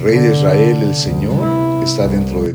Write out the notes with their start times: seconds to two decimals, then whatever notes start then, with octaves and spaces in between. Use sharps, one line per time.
0.11 D3
1.03 D2
1.41 E4
1.99 C2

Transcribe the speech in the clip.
Rey de Israel, el Señor, está dentro de